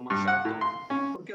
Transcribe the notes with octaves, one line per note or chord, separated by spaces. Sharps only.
G2
F#5
A2
C6
C#4